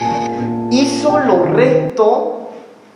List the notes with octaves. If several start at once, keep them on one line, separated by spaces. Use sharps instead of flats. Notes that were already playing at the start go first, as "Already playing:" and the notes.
Already playing: A#2 G#5 A5
A#2
C3 G5
D#3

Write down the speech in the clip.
Hizo lo recto